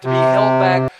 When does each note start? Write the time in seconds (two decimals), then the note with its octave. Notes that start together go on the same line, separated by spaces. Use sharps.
0.05 C3